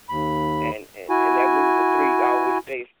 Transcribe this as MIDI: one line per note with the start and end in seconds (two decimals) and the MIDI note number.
0.09 0.70 39
0.09 0.70 83
1.10 2.58 64
1.10 2.58 66
1.10 2.58 80